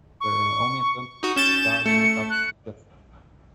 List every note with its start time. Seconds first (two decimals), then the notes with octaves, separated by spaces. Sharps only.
0.20 C#6
1.23 D#4 F#4
1.36 C#4 G6 A6 E7
1.86 A3 C#7
2.30 F#6